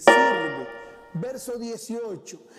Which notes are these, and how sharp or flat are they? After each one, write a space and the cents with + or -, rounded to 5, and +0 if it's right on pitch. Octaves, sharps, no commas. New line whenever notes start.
A#4 +5 D5 +0